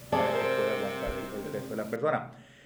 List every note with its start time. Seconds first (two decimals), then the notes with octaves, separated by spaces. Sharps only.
0.12 C3 C4 G#4 D5 A5
0.33 A#4 C5